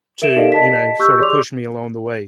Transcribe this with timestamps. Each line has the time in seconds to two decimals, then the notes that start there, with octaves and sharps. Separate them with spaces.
0.22 A#4 E5 D7 E7
0.36 D#4 G4 A4 D5 D#5 F5
0.52 D#5 A5 B6
0.99 G4 C#6 E6 F#6 G6
1.20 G#4 C#5 D5 C6 D6 F7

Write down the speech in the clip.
to, you know, sort of push me along the way.